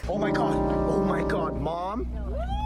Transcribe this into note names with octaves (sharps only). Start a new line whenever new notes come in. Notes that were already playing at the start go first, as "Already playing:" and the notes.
D3 F3 G3 G#3 C#4 D#4